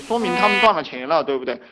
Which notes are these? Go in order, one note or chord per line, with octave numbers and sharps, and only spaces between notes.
B3